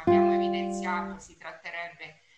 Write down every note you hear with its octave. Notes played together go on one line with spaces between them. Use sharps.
G3 F4